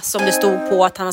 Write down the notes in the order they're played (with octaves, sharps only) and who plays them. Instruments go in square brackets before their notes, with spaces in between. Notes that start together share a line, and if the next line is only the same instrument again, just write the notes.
[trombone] C4 [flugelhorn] D#4 [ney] C5 [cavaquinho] G#5